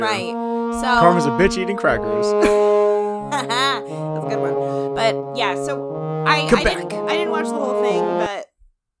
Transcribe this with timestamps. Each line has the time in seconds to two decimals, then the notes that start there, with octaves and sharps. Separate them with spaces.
0.19 A#3
1.87 G#3
3.21 C#3
3.89 D#3
4.22 C#3
4.56 C#3
4.90 C#3
5.23 C#3
5.90 D#3
6.58 F3
6.92 G#3
7.26 A#3
7.59 G#3
7.92 F3